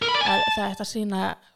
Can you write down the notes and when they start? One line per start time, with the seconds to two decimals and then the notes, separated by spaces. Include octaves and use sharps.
0.02 A#4
0.08 B5
0.15 D5
0.21 G#5
0.27 A5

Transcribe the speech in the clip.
að það ætti að sína